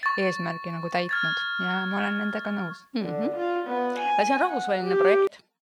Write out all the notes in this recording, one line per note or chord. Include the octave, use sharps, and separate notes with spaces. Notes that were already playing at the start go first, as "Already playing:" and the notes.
C#6 A6
F6 G#6 A6
D3
F4
B3
G#5
F#5
G4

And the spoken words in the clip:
eesmärgi nagu täitnud ja ma olen nendega nõus mm. -hmm. aga see on rahvusvaheline projekt,